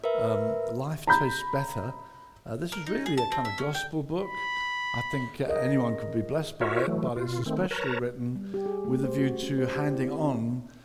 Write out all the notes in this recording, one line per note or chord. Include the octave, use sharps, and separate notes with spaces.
A#4 B4 E5
A#5 B5 G6
A#4
D#4
G#4
A5
C4
E5
C#4
G5
B5
G#4 A#4 D#5
F4 F#4 A#4 C#5 E5
E3 F#3 A3
B2 F4
D#3 A3 C4
A#4 B4 C#5 A5 A#5
G3
G4
G#4
A3
C5
F#4
C#4
C5
G4
E4
C4
C4